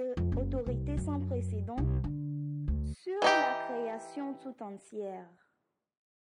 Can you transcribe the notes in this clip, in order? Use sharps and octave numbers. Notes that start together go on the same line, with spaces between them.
F2
F#1
C2
F#2
C2
D3
D2
E3 D#4 G4